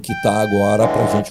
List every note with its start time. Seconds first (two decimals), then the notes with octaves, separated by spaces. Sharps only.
0.09 G5
0.79 A2 D3 E3 G#3